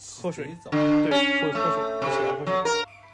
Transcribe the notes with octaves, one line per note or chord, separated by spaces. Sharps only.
D3
C#4
A3
C3
F#3
A#4